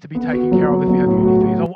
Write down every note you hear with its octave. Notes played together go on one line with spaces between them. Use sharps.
B3
F#4
F#3
B3
F#3
A2
F#4
F#4